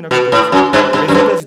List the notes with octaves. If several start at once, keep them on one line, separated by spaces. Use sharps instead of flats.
B2
A2
F#2
G2
G2
F#2
G2